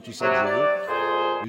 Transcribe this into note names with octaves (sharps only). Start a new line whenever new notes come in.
C3 F#3
D5
F2 A#2 G#4 C5